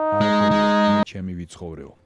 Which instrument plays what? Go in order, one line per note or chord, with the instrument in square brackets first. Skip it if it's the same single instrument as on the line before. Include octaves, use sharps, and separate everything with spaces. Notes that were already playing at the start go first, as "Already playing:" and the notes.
Already playing: [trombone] D#4
[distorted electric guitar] G#3
G#3